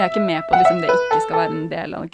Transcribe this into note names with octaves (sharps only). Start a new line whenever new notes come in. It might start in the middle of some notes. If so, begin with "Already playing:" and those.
Already playing: E5
F#5
E5
B4
A4
A4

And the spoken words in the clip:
Jeg er ikke med på at liksom, det ikke skal være en del av den